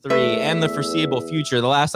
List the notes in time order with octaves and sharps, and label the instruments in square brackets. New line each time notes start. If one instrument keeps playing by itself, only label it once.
[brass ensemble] E2 [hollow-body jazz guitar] A3 B4 [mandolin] E5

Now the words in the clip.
three and the foreseeable future. The last